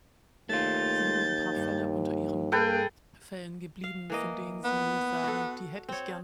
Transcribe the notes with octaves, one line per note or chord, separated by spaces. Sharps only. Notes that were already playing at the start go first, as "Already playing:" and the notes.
D#2 A3 F4 G6 A6
G2
A#3 G#4 A4 B4 G5
F5
E3 A#3 D#5
B3
F#4 A4
C4 C#5